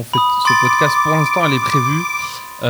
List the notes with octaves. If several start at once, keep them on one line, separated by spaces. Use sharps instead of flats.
B5 D#6
C6 D6 A6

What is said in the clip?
on fait ce podcast. Pour l'instant, elle est prévue